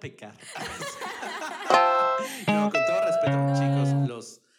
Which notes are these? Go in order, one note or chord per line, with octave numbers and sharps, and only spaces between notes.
F4 F#4 C5 D#5 E5 G5 A5
G#3
E5
C#3